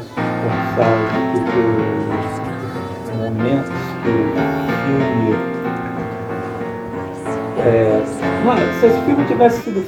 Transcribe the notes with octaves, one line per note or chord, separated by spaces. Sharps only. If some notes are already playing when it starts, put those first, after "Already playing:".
A#1 A#2 F3 C4 D#4
A1 A2 F3 C4
A2 F3 A3
C3 F#3 A3 C4
A#2 F#3 A#3 F4 A4
D#2 C#3 F#3 A#3
A1 A2 A3 C4 D#4
C#2 C3 F3
C2 C3 F#3 A#3
A#2 A3 C#4
C3 F3 A#3 F4
C2 C3 F3
F2 C#3 F#3 A#3
D#2 C#3 A3 C#4
A#2 F3 A#3 F4
C3 F#3 A3
C3 F3 A#3 F4
A#2 F3 C4 F#4
A1 A2 F3 A#3
A2 F3 A#3 C#4 F#4
A#2 F#3 A#3
F#2 D#3 F#3
A#1 A2 A3 C#4 A4
A1 A2 A3
C#2 C#3 A3
F#1 F#2 F3 A3 C#4
C3 F3 A3
C3 D#3 A3 C4 F4
C2 A#2 F#3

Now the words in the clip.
responsável aqui pelos momentos que o filme. É, não, se esse filme tivesse sido